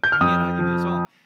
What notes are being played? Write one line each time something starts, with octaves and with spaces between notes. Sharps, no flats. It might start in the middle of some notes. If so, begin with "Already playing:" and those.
G6
F6
F2 D#6
F3